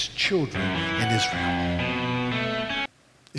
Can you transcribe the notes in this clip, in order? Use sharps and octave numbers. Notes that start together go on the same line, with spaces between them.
F#2
E3
F#5
F2
B2
A3
C#4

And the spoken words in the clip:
children in Israel. He